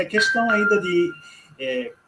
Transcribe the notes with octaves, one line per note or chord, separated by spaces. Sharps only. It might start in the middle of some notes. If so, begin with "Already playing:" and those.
G6
F6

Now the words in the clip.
É questão ainda de é,